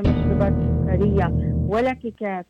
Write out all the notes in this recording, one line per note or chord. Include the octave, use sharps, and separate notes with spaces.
E1 D#2 A#2 B3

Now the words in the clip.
مشروبات سكرية ولا كيكات